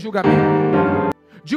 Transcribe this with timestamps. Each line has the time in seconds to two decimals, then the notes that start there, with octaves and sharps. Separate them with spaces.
0.24 G#2 D#3 G3 A#3
0.73 G2 F3 C#4 F4
0.94 G#4